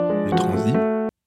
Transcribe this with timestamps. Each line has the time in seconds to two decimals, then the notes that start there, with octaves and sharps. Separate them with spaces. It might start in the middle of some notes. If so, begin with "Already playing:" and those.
Already playing: F3 D4 D5
0.10 G#3
0.32 F3 F#4 F#5
0.54 A3
0.74 A3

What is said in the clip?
le transit